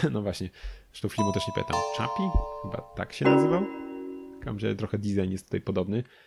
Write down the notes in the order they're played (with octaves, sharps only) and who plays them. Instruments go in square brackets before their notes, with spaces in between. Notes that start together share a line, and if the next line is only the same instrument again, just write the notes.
[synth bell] E5 B5
A4 D5 F5 G5 A#5 C6
[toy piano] C#4 E4 F#4 A#4 D5 B5